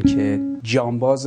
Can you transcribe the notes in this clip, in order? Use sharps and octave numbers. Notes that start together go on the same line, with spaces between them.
C#4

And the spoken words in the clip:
که جانباز